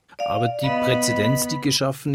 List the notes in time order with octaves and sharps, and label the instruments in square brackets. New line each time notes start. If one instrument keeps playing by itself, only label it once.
[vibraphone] D5 F5
[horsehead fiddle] B3 B5 [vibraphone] D#5